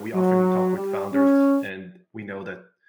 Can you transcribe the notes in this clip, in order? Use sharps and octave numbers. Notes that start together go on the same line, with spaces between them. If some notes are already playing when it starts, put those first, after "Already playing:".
F#3
G3
C#4